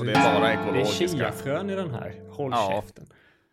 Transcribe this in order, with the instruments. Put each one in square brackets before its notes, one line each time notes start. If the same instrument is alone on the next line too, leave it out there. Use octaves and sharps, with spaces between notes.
[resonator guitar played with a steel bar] G2 F3 A3 C#4 G5 G#5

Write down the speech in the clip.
och det är bara Det är ekologiska. chiafrön i den här. Håll Ja. käften.